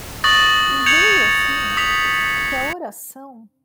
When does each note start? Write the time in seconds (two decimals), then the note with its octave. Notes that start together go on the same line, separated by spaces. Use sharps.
0.24 C#6 D#6 F#6 A6 A#6 F#7
0.86 G6 G#6 C#7 F7 F#7
1.77 D#6 B6 F7